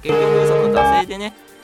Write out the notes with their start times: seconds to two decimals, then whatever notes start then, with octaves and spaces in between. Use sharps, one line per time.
0.09 D3 G#3 A#4
0.77 C#2 D5 G#5